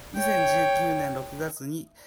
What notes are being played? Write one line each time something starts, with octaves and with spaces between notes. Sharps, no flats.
C#5 G5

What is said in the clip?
2019年6月に、